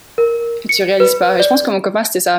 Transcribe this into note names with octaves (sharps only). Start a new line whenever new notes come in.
A#4
C#7
B4
D5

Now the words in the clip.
Tu réalises pas. Et je pense que mon copain c'était ça.